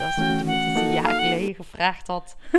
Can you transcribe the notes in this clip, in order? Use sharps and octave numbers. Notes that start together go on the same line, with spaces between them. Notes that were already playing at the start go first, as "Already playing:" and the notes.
Already playing: G5
E3 A3 C#4 F#4
F#5
A#3 D#4 F#4 A4
F5
F#5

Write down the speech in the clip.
als je me dit een jaar geleden gevraagd had,